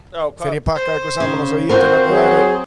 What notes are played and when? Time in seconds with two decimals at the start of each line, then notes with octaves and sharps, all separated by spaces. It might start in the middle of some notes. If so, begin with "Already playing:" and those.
0.75 C5
1.20 C#3
1.69 C4 F4 F#4 A#4 C5
2.10 F#3 G#4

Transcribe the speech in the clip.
Já, þegar ég pakkaði eitthvað saman og svo ítalarnir væru